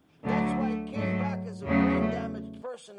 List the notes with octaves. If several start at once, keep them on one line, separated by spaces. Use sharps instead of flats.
D2 D3 F#3 A3
A3
G#2 F#3 A3
E2 C#3 F#3 A3
A3